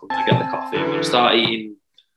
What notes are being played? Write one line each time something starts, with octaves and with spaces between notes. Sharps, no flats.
C4 G#5 A5
F#2 D3 E3